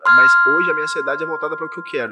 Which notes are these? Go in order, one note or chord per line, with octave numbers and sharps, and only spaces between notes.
C6 F6 G#6